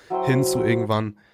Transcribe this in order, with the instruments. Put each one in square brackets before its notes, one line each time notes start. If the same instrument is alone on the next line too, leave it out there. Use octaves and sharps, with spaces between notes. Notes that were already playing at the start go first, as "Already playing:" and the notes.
[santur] F#3 E4 C5 G5